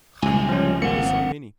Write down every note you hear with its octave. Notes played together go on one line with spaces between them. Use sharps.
C#2 C3 G3 G#5
F3 C#4
G#1 A#3 C4 F#5 C#7